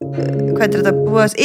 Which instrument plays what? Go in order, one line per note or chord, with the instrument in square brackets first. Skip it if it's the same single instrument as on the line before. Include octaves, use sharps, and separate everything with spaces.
[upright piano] C#3
C#3
G#3
C#3
G#3
C#3
C#3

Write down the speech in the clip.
eh, hvað er þetta, búið að